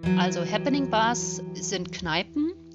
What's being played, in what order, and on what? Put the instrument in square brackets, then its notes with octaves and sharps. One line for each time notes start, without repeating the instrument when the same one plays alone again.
[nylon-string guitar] E3 F#3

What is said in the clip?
Also Happening Bars sind Kneipen,